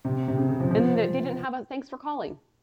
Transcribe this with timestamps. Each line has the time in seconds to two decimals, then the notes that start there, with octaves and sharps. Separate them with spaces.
0.05 C3
0.28 C3
0.37 C#3
0.49 C#3
0.60 F3
0.71 F3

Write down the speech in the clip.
And they didn't have a thanks for calling